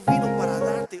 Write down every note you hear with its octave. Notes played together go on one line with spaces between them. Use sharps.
C#2 C#3 G#3 C4 F5 G#5
A#4
C5
A#4 C#5